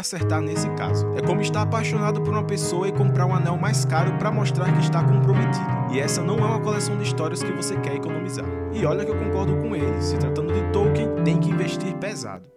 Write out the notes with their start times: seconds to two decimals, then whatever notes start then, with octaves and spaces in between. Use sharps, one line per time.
0.20 G#2
0.55 D#3 G#3 B3
0.89 G#2
1.23 D#3 G#3 B3
1.57 G#2
1.92 D#3 G#3 B3
2.26 G#2
2.60 D#3 G#3 B3
2.95 C3
3.29 D#3 F#3 A#3 C#4
3.64 C3
3.97 D#3 F#3 A#3 C#4
4.32 C3
4.67 D#3 F#3 A#3 C#4
5.01 C3
5.33 D#3 F#3 A#3 C#4
5.69 B2
6.03 G#3 C#4
6.37 B2
6.71 G#3 C#4
7.06 B2
7.40 G#3 C#4
7.75 B2
8.08 G#3 C#4
8.43 F2
8.77 D3 G3
9.11 F2
9.46 D3 G3
9.80 F2
10.14 D3 G3
10.49 F2
10.83 D3 G3
11.17 E3
11.51 G3 C4 F4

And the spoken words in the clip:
acertar nesse caso. É como estar apaixonado por uma pessoa e comprar um anel mais caro para mostrar que está comprometido. E essa não é uma coleção de histórias que você quer economizar. E olha que eu concordo com ele, se tratando de Tolkien, tem que investir pesado.